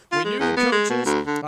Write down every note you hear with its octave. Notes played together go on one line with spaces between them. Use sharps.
F4
G#3
E2
B3
G#3
B2
D2
D3